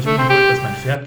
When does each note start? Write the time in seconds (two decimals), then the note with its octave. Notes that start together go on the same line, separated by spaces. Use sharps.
0.06 A3
0.18 C4
0.30 G4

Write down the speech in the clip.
ich unbedingt wollte, dass mein Pferd